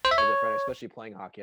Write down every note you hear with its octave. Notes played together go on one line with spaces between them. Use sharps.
C5
E5
C#5